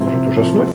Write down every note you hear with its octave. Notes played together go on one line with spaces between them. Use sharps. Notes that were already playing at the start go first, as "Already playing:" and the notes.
Already playing: C3 F3 C4 E4
C3
F3 C4 E4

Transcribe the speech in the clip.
может ужаснуть, в